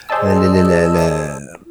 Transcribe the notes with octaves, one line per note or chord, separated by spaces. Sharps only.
G#4 C5 D5 D#5 A5 E6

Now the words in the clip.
le,